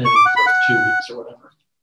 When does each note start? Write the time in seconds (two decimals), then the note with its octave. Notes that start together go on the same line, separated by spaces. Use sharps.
0.05 C#6
0.16 D6
0.26 F#5
0.36 B5
0.46 F#5